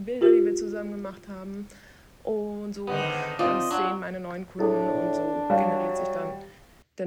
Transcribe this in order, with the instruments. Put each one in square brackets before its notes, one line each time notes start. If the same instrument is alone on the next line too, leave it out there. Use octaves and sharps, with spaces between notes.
[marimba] F4 G4 A#4
[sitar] G#2 D3 D#3 [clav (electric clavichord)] B3
[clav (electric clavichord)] C4 D5 [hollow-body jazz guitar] F4 [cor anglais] D#5
[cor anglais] F#3 [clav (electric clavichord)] D4
[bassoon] A2 [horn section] D4 [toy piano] E4 G#4 A4
[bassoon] F#3 [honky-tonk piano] G3 [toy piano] F#4 F5